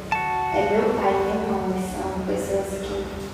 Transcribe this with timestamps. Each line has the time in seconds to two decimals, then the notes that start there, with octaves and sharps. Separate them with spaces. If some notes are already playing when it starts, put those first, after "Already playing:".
0.12 F#4 A5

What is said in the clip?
É meu pai e minha mãe, são pessoas